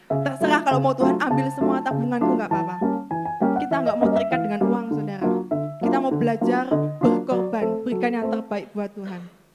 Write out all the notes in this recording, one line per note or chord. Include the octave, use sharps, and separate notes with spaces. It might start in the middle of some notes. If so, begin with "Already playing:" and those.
C#3 E5
F#3 A3 D4 F4
C#3
F#3 A3 D4 F4
C#3 A5
F#3 A3 D4 F4
C#3
F#3 A3 D4 F4
E3 A5
G3 A#3 C#4
E3 G#5
G#5
G3 A#3 C#4 G5
F#5
E3 E5
D#5
G3 A#3 C#4 D#5
D#5
E5
E3 F5
G3 A#3 C#4
D3
F#3 A#3 D4 F4
D3 E5
F#3 A#3 D4 F4
D3
F#3 A#3 D4 F4
D3 D#5
F#3 A#3 D4 F4
F#3 D5
A3 C4 A4
F#3 A4
A3 C4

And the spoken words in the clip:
Terserah kalau mau Tuhan ambil semua tabunganku nggak apa-apa. Kita nggak mau terikat dengan uang, saudara. Kita mau belajar berkorban, berikan yang terbaik buat Tuhan.